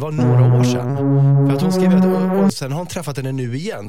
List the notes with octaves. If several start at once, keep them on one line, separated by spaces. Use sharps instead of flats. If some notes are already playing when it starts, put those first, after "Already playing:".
B2
C#3
F#3
G3